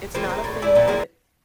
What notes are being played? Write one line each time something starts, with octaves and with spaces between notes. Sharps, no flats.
F3 G#3 A#3 C4
A#3
A2
A3 E4 G#4 D5
A#2 B3
F3 G#3 A#3 C4